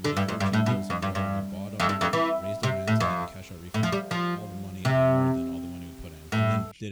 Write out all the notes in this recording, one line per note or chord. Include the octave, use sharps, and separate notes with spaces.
D3
G2
F2
G2
A2
B2
F2
G2
G2
F2
G2
F2
E3
C3
A2
F2
A2
F3
G3
F3
C3
A2